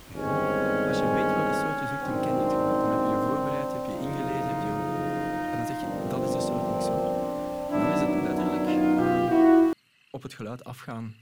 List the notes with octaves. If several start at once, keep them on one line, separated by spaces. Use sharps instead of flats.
G1 G2 D#3 G#3 C4 C#4
G#1 F#2 D#3 C4 D4
F#1 F2 C#3 D#4 F4
G1 F2 C3 F3 A#3 C4 D4
F#2 D#3 F#3 B3 D4 E4
D4 E4
D#4 F4
F4 G4
E4 F#4